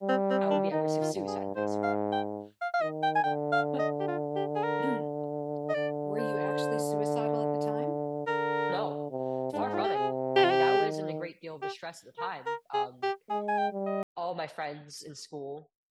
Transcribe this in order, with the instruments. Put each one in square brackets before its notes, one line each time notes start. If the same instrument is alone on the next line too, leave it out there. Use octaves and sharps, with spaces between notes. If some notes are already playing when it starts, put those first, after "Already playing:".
Already playing: [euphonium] G3
[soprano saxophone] C4
C4
D4
[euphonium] D#3 [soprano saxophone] D#4
[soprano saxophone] F4
[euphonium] G2
[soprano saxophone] G#4
[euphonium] G#2 [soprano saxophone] C5
[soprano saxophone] F5
G5
F5
F5
[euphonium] D#3 [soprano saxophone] D#5
[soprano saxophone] G5
G#5
[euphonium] D3 [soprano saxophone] G5
[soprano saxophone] F5
D#5
G4
F4
G4
G#4
A#4
D#5
[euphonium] D3 [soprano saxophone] D5
[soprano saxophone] C5
[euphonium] D3 [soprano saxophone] A#4
[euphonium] C3
[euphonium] G#2 [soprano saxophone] D4
[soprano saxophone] D#4
F4
G4
[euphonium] C3 [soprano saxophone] G#4
[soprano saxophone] G4
F4
G4
[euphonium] D#3
[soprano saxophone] G4
A#4
A#4
G#4
G4
[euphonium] G#3 [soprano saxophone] G#4
[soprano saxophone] G#5
G5
[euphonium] G3
[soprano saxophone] D#5